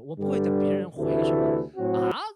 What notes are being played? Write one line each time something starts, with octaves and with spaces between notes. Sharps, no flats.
G2 D3 G3
D2 C3 E3 A3 E4
A2 F#3 C4 F#4